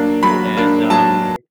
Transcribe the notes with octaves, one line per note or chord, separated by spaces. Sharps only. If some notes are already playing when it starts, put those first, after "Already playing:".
Already playing: F#3 A#3 D4
F#3 B5
A#3 D4
F#3 A5